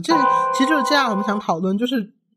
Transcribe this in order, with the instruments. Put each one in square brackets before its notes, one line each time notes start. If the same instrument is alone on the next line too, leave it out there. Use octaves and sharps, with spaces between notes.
[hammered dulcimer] B4 C5 G5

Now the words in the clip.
这其实就是这样，我们想讨论就是